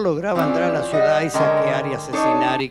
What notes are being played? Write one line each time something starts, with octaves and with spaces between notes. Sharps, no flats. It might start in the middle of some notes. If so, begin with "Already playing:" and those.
E3 C4 C#4 F4 G#4 D5
G3 D#5 F#5
D3 G#3 C#4 A#4 D#5 G5
D4 D#4 A4 C#5 D#5